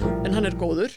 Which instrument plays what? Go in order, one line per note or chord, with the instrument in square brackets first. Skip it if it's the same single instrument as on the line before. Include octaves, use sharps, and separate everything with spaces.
[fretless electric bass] A#1 F3 [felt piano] A2 G3 A#4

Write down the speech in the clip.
En hann er góður.